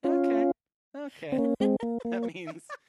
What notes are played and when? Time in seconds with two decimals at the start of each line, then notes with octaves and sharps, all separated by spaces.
0.04 C#4 F4
1.32 C4
1.38 A#3 C#4
1.60 G#3 C4
1.83 A#3
2.05 A#3